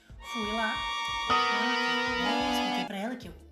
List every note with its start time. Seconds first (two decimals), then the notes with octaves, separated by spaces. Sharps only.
0.24 A#5 C#6 D6
1.30 B3 A#4 D#6
2.24 D4 F5 G#5